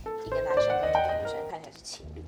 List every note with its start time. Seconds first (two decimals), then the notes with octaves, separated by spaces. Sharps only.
0.06 A4
0.32 C5
0.50 C5
0.57 D5
0.70 F#5
0.83 D#5
0.95 G5
1.09 D#5
1.25 A#4